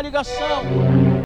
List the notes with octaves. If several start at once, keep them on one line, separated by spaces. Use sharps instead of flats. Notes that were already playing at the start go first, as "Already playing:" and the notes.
B4 D5 F#5
F#2 C3